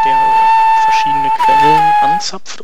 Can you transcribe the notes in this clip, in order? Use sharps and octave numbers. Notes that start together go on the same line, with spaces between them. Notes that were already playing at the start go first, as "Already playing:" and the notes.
Already playing: A5
B5
A5
G#5